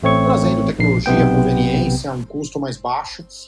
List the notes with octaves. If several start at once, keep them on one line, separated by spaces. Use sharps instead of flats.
A1 A3 C4 C#5 C#6
A#1 C7
B1 C3 B3 G5